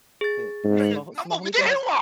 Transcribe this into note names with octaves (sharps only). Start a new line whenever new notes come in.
G#4 A6
G#2